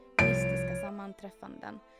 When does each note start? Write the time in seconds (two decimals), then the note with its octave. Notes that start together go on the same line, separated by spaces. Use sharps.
0.19 C2 F3 C#5 A6 D7